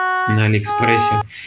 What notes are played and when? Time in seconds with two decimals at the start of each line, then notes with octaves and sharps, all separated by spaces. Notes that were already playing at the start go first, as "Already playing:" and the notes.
Already playing: F#4
0.68 G#4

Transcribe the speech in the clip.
на Алиэкспрессе.